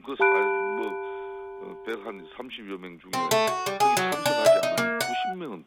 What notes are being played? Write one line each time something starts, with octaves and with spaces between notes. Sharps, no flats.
G4 F5 A5 B5 F#6 D7
C4
A3
F#4
G3
G#4
F#3
D4
D4
E5
D#4
A#3
F#5